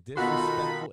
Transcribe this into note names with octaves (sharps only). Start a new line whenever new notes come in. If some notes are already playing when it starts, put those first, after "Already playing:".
B2 D#3 D#4 F4 F#4 A4 A#4 B5